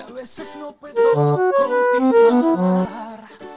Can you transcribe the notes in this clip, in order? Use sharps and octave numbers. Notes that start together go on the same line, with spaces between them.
A#4
D3
F#4
C#5
B4
C4
A#4
B3
E4
F#3